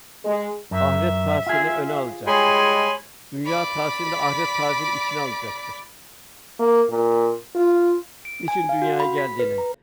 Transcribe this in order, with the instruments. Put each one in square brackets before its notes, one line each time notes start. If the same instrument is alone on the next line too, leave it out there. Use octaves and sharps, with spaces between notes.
[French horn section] G#3
[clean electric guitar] F#2 [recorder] E5
[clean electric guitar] F4 G#4
[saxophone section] G3 G#3 [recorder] C#5 [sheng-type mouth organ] G#5 B5 C6
[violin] D5 B5
[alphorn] A#3
A#2
F4
[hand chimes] D7
G#5
F5
F#4
B5
B6
B4
A#5